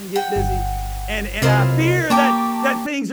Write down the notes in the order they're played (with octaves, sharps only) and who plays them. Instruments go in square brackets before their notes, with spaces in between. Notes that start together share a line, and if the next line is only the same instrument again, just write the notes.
[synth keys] F#5 [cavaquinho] G5
[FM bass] G1
[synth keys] B1 A#4 D#5 [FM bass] C3 [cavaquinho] E4 F4 C5
[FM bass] A#3 [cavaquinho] G4 G5 C#6 [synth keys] A5 A#5 D6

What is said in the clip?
and get busy. And, and I fear that, that, things